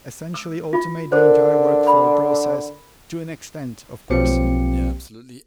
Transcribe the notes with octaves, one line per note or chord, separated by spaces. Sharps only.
E6
F4
D3 A#4 C5
B5
B1 F3 A#3 C4 G4 C#7